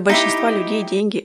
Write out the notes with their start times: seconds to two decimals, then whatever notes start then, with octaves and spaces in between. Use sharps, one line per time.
0.09 D#4 E4 G4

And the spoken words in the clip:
большинства людей деньги–